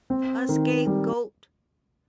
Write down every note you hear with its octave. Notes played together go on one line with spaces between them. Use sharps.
C4
D#3
G3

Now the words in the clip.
a scapegoat,